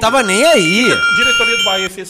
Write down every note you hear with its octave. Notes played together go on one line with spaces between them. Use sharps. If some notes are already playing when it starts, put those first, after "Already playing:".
F6
F6
F7
D7
F6
F6
F7
D7
G7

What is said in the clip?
tava nem aí. A diretoria do Bahia fez.